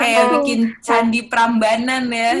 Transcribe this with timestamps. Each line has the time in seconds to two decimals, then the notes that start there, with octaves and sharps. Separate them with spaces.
0.15 B3
0.89 A#3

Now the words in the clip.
kayak bikin candi Prambanan ya.